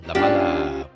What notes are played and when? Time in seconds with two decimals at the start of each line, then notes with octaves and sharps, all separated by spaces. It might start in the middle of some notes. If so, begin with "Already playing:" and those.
0.15 A#3 C#4 D4 F4 G4